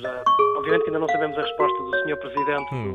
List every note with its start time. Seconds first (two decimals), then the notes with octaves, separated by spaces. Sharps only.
0.05 D#5
0.26 C#6
0.39 G#4
0.69 A4
1.09 F5
1.42 A#4
1.60 F#4
1.93 C#5
2.37 B5
2.58 G#5